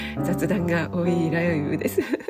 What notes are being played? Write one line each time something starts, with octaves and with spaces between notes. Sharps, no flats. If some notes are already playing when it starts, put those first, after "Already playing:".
Already playing: D2
C#3 G3 D4 G4
G2
F#3 B3 F#4
G2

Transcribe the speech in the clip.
雑談が多いライブです。